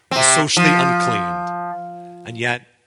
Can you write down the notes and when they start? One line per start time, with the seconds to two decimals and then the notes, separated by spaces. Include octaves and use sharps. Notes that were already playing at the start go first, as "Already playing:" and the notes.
0.11 C3 C4
0.57 F3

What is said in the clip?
the socially uncleaned. And yet,